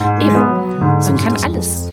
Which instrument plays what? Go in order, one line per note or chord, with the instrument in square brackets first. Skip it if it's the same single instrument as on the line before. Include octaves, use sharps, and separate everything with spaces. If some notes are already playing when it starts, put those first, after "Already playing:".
Already playing: [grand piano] G#2
[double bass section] G#3
[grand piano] B3
[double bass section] F#3
[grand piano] G#2 [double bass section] D3
[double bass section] F#2
[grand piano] G#3
[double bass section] F2